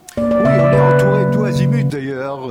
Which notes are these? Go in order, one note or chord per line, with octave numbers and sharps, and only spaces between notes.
A#3 D5
D5
C#3 E5
D5
C#3 B4
F#3
A#3
C#3